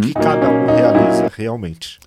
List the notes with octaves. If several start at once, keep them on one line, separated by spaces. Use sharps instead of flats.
A#2 F#3 A#3 D#4
C#4
D#4
A#2 F#3 A#3 E4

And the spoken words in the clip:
que cada um realiza realmente.